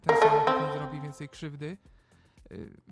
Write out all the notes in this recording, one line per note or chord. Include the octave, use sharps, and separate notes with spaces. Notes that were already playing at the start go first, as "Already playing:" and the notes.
A#3
A3
C4